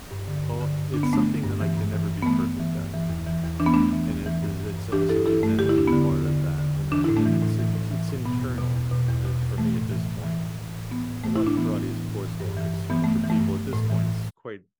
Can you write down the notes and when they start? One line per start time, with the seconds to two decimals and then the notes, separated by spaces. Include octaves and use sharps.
0.11 G2
0.27 D3
0.44 G2
0.61 D3
0.77 G2
0.94 D3 D4
1.03 B3
1.11 G2 A3 D4
1.27 D3
1.44 G2
1.61 E3
1.77 G2
1.94 E3
2.10 G2
2.22 B3
2.26 E3 A3
2.43 G2
2.60 E3
2.77 G2
2.93 E3
3.10 E2
3.27 E3
3.43 E2
3.60 E3 D4
3.66 B3
3.74 E2 A3 D4
3.92 E3
4.10 E2
4.26 E3
4.42 G2
4.59 E3
4.75 G2
4.92 E3 D4 G4
5.09 G2 E4 A4
5.26 E3 E4 A4
5.43 G2 A3
5.59 D3 G4
5.69 E4
5.76 E2 D4
5.88 D3 B3 E4
6.09 E2
6.26 D3
6.42 E2
6.59 D3
6.75 E2
6.92 E3 D4
7.04 A2 E4
7.17 A3 D4
7.25 E3
7.42 A2
7.59 E3
7.75 A2
7.91 E3
8.09 A2
8.25 B2 B3
8.42 E2
8.58 B2
8.75 E2
8.91 B2
9.08 E2
9.25 B2
9.42 E2
9.58 E3 A3
9.74 A2
9.91 E3
10.08 A2
10.24 E3
10.41 A2
10.58 E3
10.74 A2
10.91 E3 B3
11.07 A2
11.24 E3 A3
11.36 A2 E4
11.47 D4
11.57 E3 B3
11.74 A2
11.90 E3
12.07 A2
12.24 E3
12.40 G2
12.57 E3
12.73 G2
12.90 E3 B3
13.04 G2 A3
13.23 E3
13.30 A3
13.39 G2
13.57 E3
13.73 A2
13.90 E3
14.06 A2